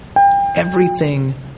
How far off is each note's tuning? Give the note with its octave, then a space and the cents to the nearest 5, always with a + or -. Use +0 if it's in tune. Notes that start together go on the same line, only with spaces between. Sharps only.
G5 +30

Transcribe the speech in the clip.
Everything